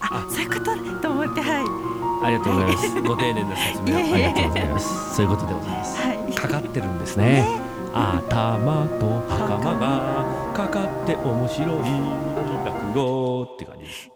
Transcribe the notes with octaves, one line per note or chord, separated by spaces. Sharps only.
C#6
F#3 D#6
A#2
A#2 F#6
A#3
F#3 F6
A#2
A#2 D#6
A#3
C6
F#3 C#6
A#2 C6
A#2 A#5
A#3 A#5
F#3 D#6
C#6
A#2 C6
C#6
A#2 G#5
A#3
C6
D#3 A#5
F#2
C4 G#5
G#3
D#3 G#5
F#2
G#5
C4 A#5
G#3
D#3 C6
C#6
F#2
D#6
C4
C6
A#5
G#3
D#3 G#5
F#2
F#5
C4
D#5
G#3
F#3
A#2
A#2
C4
F#3
A#2
A#2
C4
F#3
A#2
C#5
A#2
D#5
C4
F#3 D#5
A#2
A#2 D#5
C4
C3 D#5
C#2
A#3 C#5
D#3
F5
C3 D#5
C#2
C#5
A#3
D#5
D#3 F5
D#5
C3 D#5
C#2
D#5
A#3 F5
D#5
D#3
C3 F5
C#2
F5
A#3
D#5
D#3
C3 F5
C#2 F#5
A#3 F5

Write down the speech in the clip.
あそういうこと？と思ってはい。ありがとうございます、ご丁寧な説明を。ありがとうございます。そういうことでございます、はい。かかってるんですね頭と袴がかかって面白い落語って感じです。